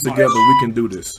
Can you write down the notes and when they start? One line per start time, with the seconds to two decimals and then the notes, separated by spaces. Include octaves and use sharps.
0.17 D5
0.26 D6
0.34 B5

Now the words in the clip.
together, we can do this.